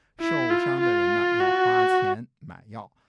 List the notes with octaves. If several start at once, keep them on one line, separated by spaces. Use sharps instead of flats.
E4
F4
F4
F#4